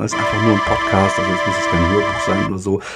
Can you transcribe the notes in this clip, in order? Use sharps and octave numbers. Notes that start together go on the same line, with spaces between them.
E4 D5 B5 C6 D6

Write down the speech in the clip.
als einfach nur ein Podcast. Also es muss jetzt kein Hörbuch sein oder so,